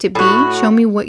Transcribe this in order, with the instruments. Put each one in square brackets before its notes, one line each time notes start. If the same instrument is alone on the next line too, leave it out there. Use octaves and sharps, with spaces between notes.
[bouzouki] A2 F#4